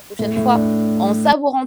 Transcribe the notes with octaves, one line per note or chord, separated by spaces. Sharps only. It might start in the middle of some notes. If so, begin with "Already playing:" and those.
A2
A2
D4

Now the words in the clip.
prochaine fois en savourant